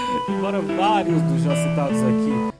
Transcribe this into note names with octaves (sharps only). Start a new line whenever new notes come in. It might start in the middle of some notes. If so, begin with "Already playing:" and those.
Already playing: B4
G3
E4
E3
D5
A3
B4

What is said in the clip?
Embora vários dos já citados aqui